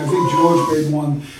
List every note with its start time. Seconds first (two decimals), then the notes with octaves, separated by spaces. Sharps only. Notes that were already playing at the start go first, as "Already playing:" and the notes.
Already playing: D#4
0.09 C6
0.14 B5
0.25 C5
0.31 B5
0.35 C6
0.57 F#4 C#6